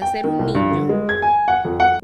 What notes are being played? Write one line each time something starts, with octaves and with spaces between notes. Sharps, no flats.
G5
D#3
C2
G2
D3
G#3
G#6
G#5
F#5
F2
F#5